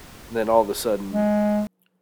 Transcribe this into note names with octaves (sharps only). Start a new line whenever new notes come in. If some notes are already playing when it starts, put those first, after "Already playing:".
G#3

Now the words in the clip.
And then all of a sudden,